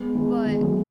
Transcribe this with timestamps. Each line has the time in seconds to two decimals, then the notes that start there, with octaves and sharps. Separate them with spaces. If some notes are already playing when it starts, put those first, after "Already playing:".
Already playing: G#3 B3
0.15 G#3 B3
0.45 G#3
0.61 F#3 A3